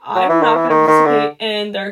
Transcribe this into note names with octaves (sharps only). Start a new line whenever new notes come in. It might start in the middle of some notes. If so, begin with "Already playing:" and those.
F#3
E3
D#3
E3
D#3
D#3
D3